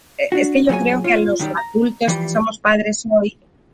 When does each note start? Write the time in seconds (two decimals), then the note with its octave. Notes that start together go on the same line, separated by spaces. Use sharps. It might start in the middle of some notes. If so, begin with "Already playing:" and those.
0.32 D4 F#4
0.69 A#2 F#3 G#4 C5 C#5 G#5
1.04 F4 C#5
1.39 F#2 D#3 F#3 G3
1.57 A#5
2.08 E3 F3 G3